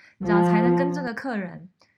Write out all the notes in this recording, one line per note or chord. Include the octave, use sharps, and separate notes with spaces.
F3